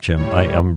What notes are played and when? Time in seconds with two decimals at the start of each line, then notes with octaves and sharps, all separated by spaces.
0.16 A2 G3 C#5